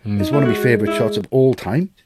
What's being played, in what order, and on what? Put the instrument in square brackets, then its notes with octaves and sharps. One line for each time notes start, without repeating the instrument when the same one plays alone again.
[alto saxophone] D#4
[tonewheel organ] A3 [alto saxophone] E4
[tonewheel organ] G#3 [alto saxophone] F#4
[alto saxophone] E4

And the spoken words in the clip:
Mm. It's one of my favourite shots of all time.